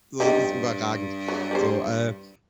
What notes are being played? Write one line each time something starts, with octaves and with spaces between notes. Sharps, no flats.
G2 D#4 G4 G5
F#3
G3 B4 C5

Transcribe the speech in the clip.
So, es ist überragend. So, äh,